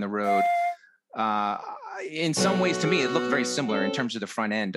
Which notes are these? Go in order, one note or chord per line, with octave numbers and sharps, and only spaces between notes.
F5
B1 F#3 A3 F#4
B2 E3 G#3 G#4
B3
C4 C#4 A4